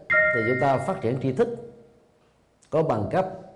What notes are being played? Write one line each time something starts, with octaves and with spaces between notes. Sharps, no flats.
D#5 F6 A#6 C7